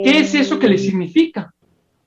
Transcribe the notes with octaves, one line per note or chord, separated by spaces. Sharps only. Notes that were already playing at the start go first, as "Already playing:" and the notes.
Already playing: G3
C3